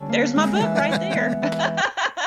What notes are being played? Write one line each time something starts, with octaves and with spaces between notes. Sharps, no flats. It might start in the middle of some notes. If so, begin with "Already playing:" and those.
Already playing: D3 G3 C#4
A#3
G#3
E3
E3
B3
E3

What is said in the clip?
There's my book right there.